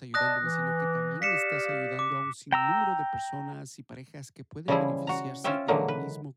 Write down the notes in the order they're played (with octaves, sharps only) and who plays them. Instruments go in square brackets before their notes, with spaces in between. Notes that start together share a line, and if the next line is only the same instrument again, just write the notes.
[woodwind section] D5 D#5 A5 [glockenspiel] D#6 F#6 A#6
[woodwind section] E3
[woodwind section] G4 D5 F5 [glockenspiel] B6 C#7 E7
[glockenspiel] D6
[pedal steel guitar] G5 A#5 E6
[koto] C#3 E3 F3 G3 E4 G#4
F#4 A#5
C#4 F4 C5 C#5 E5 G5
D3 E3 F#3 G#3 A#3 D#4
B4